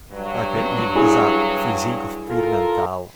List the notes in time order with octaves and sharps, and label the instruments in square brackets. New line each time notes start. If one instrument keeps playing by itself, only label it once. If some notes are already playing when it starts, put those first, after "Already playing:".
[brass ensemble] G2 F#3
[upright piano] E4 G#4
[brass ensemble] F4 A4 A#4